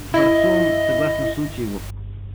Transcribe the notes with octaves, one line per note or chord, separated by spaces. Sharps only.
E4 D#5